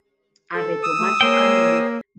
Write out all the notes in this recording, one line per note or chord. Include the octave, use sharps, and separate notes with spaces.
A4
D#6 E6
A3
A#3 G#4 C5 C#5 G5